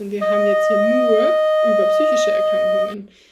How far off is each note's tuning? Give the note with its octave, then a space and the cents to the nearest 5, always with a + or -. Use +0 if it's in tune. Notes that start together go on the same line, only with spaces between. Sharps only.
D#5 -5